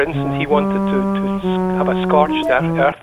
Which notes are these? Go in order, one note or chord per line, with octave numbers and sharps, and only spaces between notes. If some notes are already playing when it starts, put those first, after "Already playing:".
C#3
G3
F#3
D#4
E5
E3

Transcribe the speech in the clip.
instance, he wanted to, to have a scorched earth